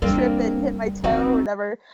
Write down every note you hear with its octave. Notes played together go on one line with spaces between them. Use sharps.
G3 A#3 C4 D4
A#3 C4 D#4 F#4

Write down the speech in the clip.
trip and hit my toe or whatever.